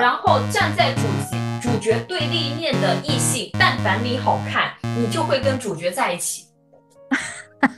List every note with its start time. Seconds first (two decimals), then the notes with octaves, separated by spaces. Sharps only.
0.27 G#2
0.61 G#2
0.79 A#2
0.96 G#2 C#3
1.32 A#2
1.67 G#2 C#3
1.91 A#2
2.20 A#2
2.73 C#3 F#3
3.08 A#2 D#3
3.54 G#2
3.60 A#2
3.78 G#2
4.84 A#2
5.43 G#2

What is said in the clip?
然后站在主角主角对立面的异性，但凡你好看，你就会跟主角在一起。